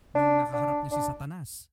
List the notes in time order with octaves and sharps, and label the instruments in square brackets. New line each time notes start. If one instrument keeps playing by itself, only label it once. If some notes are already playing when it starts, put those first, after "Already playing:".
[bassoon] D4
D4
D4